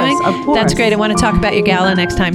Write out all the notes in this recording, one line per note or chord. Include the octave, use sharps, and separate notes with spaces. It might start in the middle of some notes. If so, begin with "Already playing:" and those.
Already playing: C6
F4
C4
G#3
F3
G#3
F4
F3 D6
F3
G#3
F3
F4 G6
F4